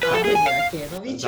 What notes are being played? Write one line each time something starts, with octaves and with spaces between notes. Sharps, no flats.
B4
A4
G#4
G#5
F5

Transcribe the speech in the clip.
Ademira Kenovića.